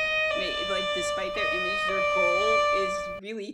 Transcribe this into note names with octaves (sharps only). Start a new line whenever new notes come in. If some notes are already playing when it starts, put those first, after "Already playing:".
Already playing: D#5
D5
D#5
D5